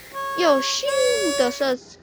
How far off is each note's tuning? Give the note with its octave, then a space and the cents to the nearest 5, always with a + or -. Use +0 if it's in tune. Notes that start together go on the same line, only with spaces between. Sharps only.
C#5 -15
C#5 +30